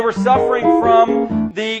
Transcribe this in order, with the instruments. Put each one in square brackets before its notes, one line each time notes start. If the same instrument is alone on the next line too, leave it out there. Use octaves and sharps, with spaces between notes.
[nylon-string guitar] G3
B3 D4 G#4 A#4 D#5 F#5
E4 F4 G#4 E5 F5
F#4 G4 C5 C#5
A#3 B3 C#4 G#4
E2 A3 D4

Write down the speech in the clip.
were suffering from the